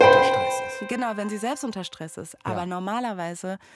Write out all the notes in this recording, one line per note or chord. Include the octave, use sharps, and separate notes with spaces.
C5 G5 B5